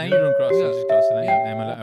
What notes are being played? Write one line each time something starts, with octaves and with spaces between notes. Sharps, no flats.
C#5
G4
E5
G5